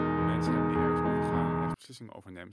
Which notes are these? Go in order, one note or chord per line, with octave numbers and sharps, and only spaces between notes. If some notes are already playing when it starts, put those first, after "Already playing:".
Already playing: E2 B2 G#3 D#4 A#4
E2
B2 G#3 D#4
E2 G#4
B2 G#3 D#4
E2